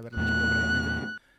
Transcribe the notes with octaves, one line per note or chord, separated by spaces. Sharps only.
E2 A#2 A3 F#6